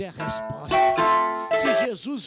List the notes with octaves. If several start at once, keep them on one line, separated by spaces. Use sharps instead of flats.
A2
F#4 E5 G5
A3 C4 F4 A4
A4 E5
G4 A4 C#5 E5